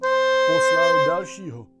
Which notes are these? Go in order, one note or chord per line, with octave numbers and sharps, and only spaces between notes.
C5